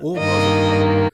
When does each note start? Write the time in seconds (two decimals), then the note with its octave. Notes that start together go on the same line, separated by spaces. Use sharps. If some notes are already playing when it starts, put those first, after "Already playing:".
0.18 G2 D#3 A#3 D#5